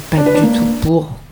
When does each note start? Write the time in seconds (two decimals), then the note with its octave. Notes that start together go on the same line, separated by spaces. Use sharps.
0.18 D4
0.26 B4
0.34 D4
0.43 A#3